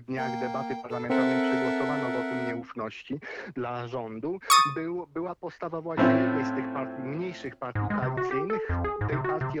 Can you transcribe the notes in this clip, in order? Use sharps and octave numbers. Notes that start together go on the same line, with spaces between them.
A#3 G5
A4
C4 A4 A#4 E5 F#5
C#6 D#6 A6
A2 A3 C4 C#4 F4
G#2
G#3
C3
F#4
G4
A4
F2
G#4
G#2
C3
F#4
C3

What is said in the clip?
dniach debaty parlamentarnej przegłosowano wotum nieufności dla rządu, był, była postawa właśnie jednej z tych partii, mniejszych partii koalicyjnych, tej partii